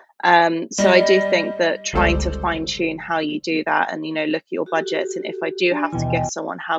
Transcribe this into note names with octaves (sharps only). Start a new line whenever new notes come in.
G3 D#5
G1 C#2 G3 A4 C5 D5
F#4 G4 A4
D4 G#5
D#2 B2 E3 D#5 G5 G#5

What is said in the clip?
Um, so i do think that trying to fine tune how you do that and you know look at your budgets and if i do have to gift someone how